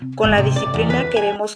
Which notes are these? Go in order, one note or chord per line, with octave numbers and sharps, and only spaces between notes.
G#2
C3
D5
E2
B4
G#5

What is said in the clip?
Con la disciplina queremos